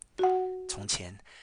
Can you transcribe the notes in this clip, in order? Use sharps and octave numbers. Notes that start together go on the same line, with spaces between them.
F#4 F#5